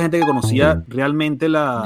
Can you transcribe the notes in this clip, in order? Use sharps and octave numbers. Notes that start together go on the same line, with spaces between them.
G#5
A2
E2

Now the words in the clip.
gente que conocía realmente la...